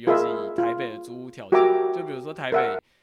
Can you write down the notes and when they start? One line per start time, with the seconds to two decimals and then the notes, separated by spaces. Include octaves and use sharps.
0.07 F4 G#4 A#4 D#5 E5 B5
0.58 F4
1.52 F#4 G4 A#4 E5 A#5 D6
2.52 A#4 E5 F#5